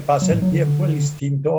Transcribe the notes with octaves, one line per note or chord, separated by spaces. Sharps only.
F#3
A2
F#3
D3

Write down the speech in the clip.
pasa el tiempo el instinto